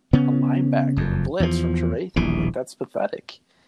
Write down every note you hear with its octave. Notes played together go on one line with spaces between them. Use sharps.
C#3 B3 C#4
F#1 F2
E2 F3
D#1 A#1 B2 E3